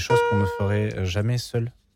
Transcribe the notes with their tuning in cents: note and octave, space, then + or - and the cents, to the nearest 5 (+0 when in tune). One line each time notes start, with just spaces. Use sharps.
A#4 +30